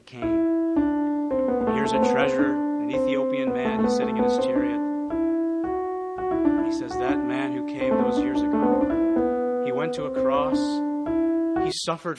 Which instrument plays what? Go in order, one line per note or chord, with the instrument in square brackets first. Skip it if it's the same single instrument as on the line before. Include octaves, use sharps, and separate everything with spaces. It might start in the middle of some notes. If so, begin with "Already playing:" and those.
[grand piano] E4
D4
C4
B3
B3
A3
A3
C4
B3
C4
D4
C4
B3
A3
A3
B3
A3
B3
C4
D4
E4
F#4
F#4
E4
D4
E4
F#4
D4
C4
A3
B3
D4
D4
A3
B3
C4
D4
E4
B3
C4
C4
C4
D4
E4
F#4